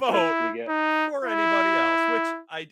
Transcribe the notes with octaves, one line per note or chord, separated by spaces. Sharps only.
E4
D#4
E4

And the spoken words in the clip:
vote. to get. for anybody else, which I